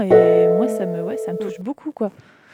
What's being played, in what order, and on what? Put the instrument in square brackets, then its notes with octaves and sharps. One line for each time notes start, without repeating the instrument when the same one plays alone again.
[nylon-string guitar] A4 B4 D#5 E5 F#5